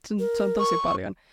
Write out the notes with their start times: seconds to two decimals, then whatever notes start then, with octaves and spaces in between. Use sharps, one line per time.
0.19 A#4
0.59 C#6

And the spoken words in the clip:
se on tosi paljon,